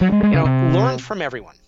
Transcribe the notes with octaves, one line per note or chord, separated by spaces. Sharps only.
F#3
G#3
G#3
C#3
C3